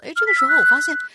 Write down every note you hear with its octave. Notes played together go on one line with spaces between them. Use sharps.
F6
B6
E6
F#6